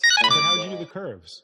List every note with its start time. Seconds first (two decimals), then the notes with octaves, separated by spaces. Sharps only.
0.04 A#6
0.10 F#6
0.17 G#5
0.24 B5
0.31 D6